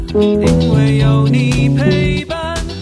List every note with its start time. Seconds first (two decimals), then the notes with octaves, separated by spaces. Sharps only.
0.14 G#3
0.44 E2
0.72 C#3
1.00 C#3
1.29 B3
1.58 C#3
1.86 F#3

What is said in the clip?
因为有你陪伴。